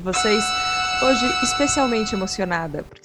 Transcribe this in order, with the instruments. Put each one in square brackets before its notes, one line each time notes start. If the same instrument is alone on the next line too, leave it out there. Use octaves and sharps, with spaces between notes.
[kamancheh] F#5 E6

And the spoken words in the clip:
vocês. Hoje, especialmente emocionada, porque